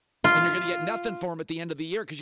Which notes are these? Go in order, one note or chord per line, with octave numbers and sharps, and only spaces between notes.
F4